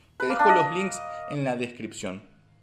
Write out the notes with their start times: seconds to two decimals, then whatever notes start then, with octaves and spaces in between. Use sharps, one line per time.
0.20 B4
0.29 A#3
0.39 D4
0.49 D#5